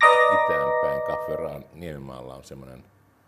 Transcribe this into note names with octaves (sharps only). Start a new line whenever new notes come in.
B4 D5 D#5 A#5 D6 A#6